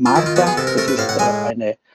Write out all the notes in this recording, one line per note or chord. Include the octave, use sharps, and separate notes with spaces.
F4
D#3 E4
F4
B3 F#4
G#4
C3 A4
A#4
A3 A#4
B4
A2 F5
F#5
G#3 G#5